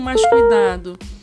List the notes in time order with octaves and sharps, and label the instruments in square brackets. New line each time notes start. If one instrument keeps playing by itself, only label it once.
[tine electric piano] A4
F5
A#4